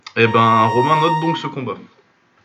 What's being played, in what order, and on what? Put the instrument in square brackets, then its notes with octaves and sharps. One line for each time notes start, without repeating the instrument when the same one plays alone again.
[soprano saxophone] A#5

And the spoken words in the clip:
Et eh ben, Romain note donc ce combat.